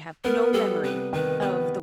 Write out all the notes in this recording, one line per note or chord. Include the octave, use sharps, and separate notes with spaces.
B3 A#4
G3 A4
C3 B4
D#3 B4
B3 B4